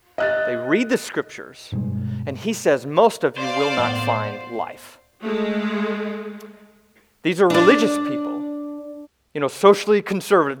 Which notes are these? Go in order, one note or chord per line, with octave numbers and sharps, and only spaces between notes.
D#5 F#6 A6
G2 B2 G3 G#3
C5 D5 F5
A2 B3
G#3 A3
D4 D5